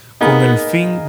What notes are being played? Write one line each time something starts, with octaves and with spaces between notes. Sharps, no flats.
A#3 B3 D#4 G#4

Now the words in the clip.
con el fin